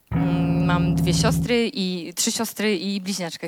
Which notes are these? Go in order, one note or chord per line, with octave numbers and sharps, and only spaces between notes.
D1 E3 C#4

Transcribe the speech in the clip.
Mm, Mam dwie siostry i trzy siostry i bliźniaczkę.